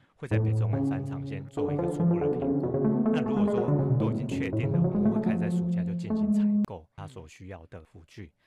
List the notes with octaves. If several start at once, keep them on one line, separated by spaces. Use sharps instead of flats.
A2
C#3
D3
D3
F3
D3
F3
F3
D3
B2
C#3
D3
B2
C#3
A3
B3
A3
B3
A3
G#3
G#3
F#3
D3
C#3
B2
A2
B2
F#2
A2
C#3
F3
F#3
G#3
A3
A3
F#3
F3
A3
G#3